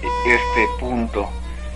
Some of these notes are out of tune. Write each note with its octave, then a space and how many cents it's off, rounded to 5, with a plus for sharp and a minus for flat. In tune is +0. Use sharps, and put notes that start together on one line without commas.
B4 -10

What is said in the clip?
este punto.